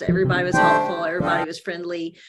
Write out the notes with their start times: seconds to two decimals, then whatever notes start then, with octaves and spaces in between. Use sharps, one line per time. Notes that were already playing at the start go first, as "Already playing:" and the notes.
0.08 F3
0.24 C3
0.30 D3
0.53 D#3 A3 D4 G4 C5 G5
1.20 D3 D4 F4 A4 D#5 G5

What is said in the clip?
Everybody was helpful. Everybody was friendly.